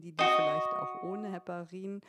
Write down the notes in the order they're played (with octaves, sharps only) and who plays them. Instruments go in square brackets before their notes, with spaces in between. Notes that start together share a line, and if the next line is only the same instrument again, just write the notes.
[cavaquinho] F#4 D#5